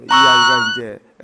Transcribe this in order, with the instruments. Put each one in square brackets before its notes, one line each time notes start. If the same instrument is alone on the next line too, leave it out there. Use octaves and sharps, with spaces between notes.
[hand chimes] A#5 C#6 E6 [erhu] F#6